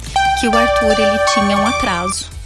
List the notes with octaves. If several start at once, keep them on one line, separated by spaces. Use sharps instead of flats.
G5
D5
D5
C#6
D6